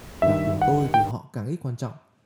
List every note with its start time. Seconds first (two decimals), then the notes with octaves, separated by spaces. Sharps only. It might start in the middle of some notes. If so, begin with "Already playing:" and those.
0.22 G2 D#3 E5
0.61 F#5
0.94 G5